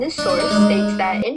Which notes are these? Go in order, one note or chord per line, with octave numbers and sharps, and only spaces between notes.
D4
D4
D#4
G#3